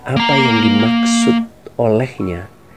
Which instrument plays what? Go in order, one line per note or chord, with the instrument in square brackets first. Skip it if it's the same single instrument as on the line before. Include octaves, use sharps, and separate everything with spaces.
[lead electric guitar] A#3 A#5